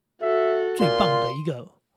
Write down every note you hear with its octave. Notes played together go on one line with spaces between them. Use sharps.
F#4 A4 E5
A#2 F4 C6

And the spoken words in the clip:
最棒的一个